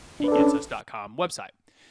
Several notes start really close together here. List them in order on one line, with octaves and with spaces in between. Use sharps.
D4 B4 D5 A4 C#4